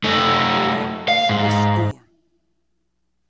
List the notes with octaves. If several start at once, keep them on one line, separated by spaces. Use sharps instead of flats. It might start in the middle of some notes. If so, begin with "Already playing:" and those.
A3 D#4
F5
G#2